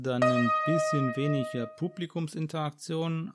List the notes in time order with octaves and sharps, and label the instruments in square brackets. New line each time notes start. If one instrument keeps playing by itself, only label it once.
[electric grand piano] D#5 D#6